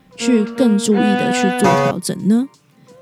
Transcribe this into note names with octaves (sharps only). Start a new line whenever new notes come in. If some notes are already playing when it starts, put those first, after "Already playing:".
A#3
A#3
B3
C#3